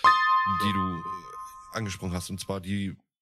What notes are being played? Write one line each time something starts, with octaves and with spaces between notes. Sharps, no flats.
C6 D#6 A6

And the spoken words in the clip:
die Ja. du äh, angesprochen hast. Und zwar die